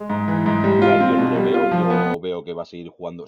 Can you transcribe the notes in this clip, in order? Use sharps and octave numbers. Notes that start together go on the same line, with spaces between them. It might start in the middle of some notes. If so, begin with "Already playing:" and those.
Already playing: G#3
G#2
E3
G#2
G3
F4
C4
B2
G3
F4
F3
B3